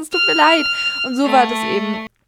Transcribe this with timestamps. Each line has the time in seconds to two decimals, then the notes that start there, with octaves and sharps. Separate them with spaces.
0.12 F6
1.24 A3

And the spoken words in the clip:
Es tut mir leid. Und so war das eben.